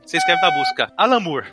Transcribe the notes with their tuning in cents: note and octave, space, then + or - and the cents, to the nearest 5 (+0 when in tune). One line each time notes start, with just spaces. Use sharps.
F#5 +35